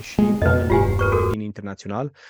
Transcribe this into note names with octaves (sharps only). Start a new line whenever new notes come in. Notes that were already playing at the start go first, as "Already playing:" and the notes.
G#3
F2 B2 B4 D#5
E1 G2 F4 G4 G#5
A#4 B4 C#6
F#4 A4 A#4